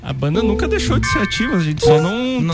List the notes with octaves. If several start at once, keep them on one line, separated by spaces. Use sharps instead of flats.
C#2 B3 A4
B1 A2
C6 D6 G6 A6 C7 C#7
A#4 F#5
F6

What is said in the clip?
A banda nunca deixou de ser ativa, a gente só não, Não.